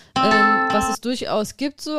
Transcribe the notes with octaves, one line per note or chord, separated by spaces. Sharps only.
C4
A4
C4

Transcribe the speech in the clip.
ähm, was es durchaus gibt so.